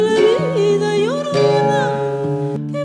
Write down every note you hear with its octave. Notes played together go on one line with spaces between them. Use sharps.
D#4 F#4 C#5
C#3 G#4 D6